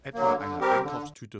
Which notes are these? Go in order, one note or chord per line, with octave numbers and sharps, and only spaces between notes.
D3 F#3 A#3
D3
G3 C4 G4 A#4
D3